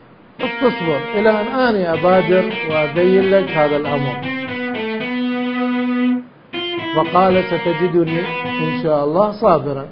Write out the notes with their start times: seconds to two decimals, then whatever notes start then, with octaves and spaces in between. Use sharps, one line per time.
0.40 A#3
1.94 B3
2.12 A3
2.32 A3
2.51 A#3
2.70 A#3
2.95 B3
3.21 C#4
3.47 A#3
3.85 B3
4.23 C4
4.49 B3
4.75 A3
5.00 B3
6.54 F4
6.79 E4
7.05 B3
7.30 A#3
8.07 B3
8.15 A#3
8.23 B3
8.45 B3